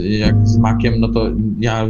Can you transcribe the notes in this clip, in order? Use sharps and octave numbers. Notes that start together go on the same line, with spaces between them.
G#1 A#3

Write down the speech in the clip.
jak z Maciem, no to ja